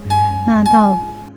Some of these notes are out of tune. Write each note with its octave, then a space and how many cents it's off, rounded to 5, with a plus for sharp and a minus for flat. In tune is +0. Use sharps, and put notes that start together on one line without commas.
G#5 +25
G#5 +35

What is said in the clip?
嗯。那到